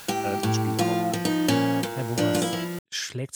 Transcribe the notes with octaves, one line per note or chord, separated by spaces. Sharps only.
A2 G4
A2
F3 F4
F3
D#4
A#2 C#4
A#2
F3 D4
F4
E4
F3